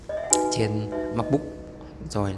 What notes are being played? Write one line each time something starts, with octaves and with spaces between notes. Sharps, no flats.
D#5
E5
F#5
D#4 F#4 B4 G#5
F#5
D#4 F#4 B4 E5
D#5